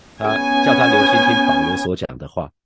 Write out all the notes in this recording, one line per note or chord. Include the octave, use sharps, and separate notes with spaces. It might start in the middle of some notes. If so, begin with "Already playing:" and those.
B3 C#4 G#5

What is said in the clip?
他叫他留心听保罗所讲的话。